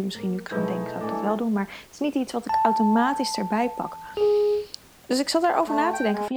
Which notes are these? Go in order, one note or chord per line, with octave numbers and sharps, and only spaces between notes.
A#3
B2 G#3 A3 D#4 E4 B4
E3 A3 D4
A5
G#4
A3
G5
G#3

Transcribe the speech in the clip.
misschien nu ik ga denken, zou ik dat wel doen. Maar het is niet iets wat ik automatisch erbij pak. Dus ik zat erover na te denken van,